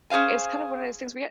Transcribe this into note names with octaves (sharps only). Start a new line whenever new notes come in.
C#4 G#4 C5 F5 G#5